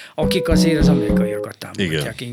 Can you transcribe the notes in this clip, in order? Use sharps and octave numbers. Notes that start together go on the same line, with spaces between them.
G3 B4
F#3 D#4
F3 G#4
F#3 C5